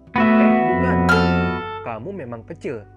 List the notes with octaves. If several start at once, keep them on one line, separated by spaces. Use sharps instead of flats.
A3 B3 F#4 E5
F2
A4 F6